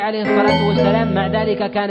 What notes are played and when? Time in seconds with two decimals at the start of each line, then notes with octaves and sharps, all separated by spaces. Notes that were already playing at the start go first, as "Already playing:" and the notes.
0.25 G#3 A3 C4 B6
0.48 E2 C#5 A5 C#7 G7
0.75 B3 B4 D#5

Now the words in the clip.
عليه الصلاة والسلام مع ذلك كان